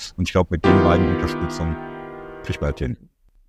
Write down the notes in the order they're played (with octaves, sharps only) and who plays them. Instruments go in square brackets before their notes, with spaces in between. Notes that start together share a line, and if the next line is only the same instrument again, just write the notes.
[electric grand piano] D#3 B3 E4 F4 G4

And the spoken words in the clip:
Und ich glaube, mit den beiden Unterstützungen Krieg bald hin.